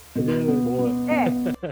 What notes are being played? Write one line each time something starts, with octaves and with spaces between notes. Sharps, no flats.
B2
B3
B3
B3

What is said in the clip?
é verdade. Boa. É.